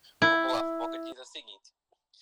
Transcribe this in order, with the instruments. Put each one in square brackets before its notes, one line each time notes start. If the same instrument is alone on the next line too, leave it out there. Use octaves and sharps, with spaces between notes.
[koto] E4